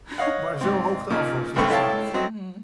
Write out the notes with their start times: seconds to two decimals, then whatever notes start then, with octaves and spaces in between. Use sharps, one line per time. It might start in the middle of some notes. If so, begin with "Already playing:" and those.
0.18 C#5 D#5 F5 F#5
0.61 G#2 C4
1.10 A#2 C#3 F3 D#4
1.56 B1 G2 D3 A3 C4 C#6
1.70 E4 A4 C#5 F5 G5 A5
2.14 F#3 C4 D#5